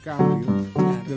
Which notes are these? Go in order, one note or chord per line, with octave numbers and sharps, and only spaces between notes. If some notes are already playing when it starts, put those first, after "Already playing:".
D3 F#3
G2
D3 F#3